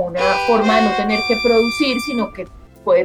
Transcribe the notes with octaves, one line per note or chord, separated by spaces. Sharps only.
G4 B4
F#4 C5
D6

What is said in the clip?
una forma de no tener que producir, sino que puede